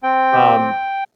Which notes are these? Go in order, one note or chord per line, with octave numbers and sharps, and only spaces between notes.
C4 G5
G4